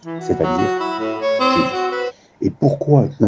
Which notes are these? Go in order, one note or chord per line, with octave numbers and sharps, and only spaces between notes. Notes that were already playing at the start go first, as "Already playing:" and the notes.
E3
F#4
F#3
F#4
E4
A2
C#5
C4
F#4
B4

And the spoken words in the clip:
c'est-à-dire Jésus. Et pourquoi